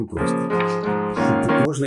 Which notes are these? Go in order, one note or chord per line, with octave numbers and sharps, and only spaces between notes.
C#3 F3 A#3
G#2 F3 G#3
G#2 F3 G#3
G#2 D#3 A#3 C#4 F4
D#3 A#3 C#4 F4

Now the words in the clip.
непросто. Можно